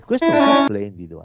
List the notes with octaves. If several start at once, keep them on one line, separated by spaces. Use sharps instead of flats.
E4
D4
C#4